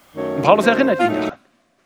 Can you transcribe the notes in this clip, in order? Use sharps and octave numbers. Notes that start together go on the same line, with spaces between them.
F#2 D#3 A3 C#5
C5
F4
A#2 F#3 A3 D#4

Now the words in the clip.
Und Paulus erinnert ihn daran.